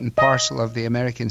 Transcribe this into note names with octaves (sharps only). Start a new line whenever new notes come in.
D#5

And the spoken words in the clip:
and parcel of the American